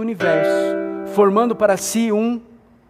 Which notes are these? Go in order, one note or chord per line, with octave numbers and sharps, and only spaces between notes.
G3 E4 B4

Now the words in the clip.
universo, formando para si um